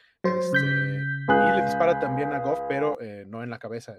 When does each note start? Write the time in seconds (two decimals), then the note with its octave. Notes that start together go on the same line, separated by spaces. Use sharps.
0.24 F#3 C5
0.53 C#3 G6 B6
1.28 C#2 G#4 F#6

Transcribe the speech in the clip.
Este, y le dispara también a Goff, pero eh, no en la cabeza.